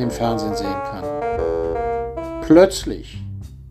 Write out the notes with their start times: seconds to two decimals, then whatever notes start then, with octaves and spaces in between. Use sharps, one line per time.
0.01 D2
0.23 D#3
0.51 A#3
0.64 C#4
1.02 D3
1.22 A#3
1.38 E2
1.75 A#3
2.17 E4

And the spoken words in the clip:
im Fernsehen sehen kann. Plötzlich